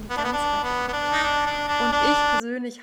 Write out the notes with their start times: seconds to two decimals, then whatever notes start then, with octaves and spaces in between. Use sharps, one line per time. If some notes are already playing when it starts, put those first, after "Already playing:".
0.10 B3
0.17 D4
0.24 B3
0.33 D4
0.63 B3
0.88 B3
0.93 D4
1.12 D#4
1.24 D4
1.46 D4
1.68 D4
1.92 D4